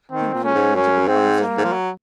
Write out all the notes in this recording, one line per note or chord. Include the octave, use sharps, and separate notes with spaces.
D#3 C4
A#2
C#4
G#2
F#2 C#4
G#2 C4
A#3
G#2
F3
F#3